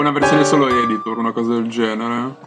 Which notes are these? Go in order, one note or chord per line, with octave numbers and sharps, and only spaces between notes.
D3 G4 C#5 G#5
D6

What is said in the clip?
una versione solo editor, una cosa del genere.